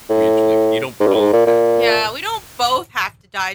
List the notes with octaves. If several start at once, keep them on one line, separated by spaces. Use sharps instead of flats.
A2
G#2
G2
A2
G#2
A#2
A#2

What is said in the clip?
mutually. You don't both have to. Yeah, we don't both have to die.